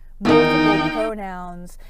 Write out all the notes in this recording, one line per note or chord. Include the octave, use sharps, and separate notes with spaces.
E2 D#3 D#4 G5